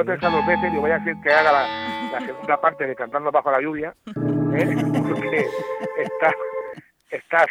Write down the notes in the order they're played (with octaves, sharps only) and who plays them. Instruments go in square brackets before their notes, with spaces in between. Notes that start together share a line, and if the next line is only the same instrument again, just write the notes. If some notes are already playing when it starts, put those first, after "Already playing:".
[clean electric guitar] E2 G#3 B3 G#5 A5
[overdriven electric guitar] C#5 A5
[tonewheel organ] B2 D#3 A3 D4 E4 G#4
G#4 C5 A5
A4 C5